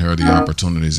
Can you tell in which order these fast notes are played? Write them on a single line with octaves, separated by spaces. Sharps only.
C#4 B3 D#3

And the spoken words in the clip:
her the opportunities